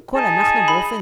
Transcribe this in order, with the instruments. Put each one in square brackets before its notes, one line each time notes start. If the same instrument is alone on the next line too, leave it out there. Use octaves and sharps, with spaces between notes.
[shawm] D#4 [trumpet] G#4 [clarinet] A5
[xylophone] B5